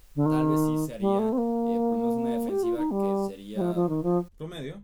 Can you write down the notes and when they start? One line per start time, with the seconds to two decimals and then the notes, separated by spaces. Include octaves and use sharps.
0.16 D3
0.26 D#3
1.00 G3
1.19 A3
1.32 C4
1.38 A#3
2.49 G4
2.63 F4
2.77 D#4
2.91 G3
3.55 G3
3.61 F3
3.75 F3
3.89 D#3
4.03 F3